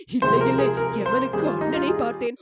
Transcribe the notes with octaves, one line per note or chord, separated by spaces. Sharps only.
C3 F3 G#3 C4 C5
A#4
G#4
A#4
C5
D#3 G3 C4 G#4
F4
D#4
F4
G#4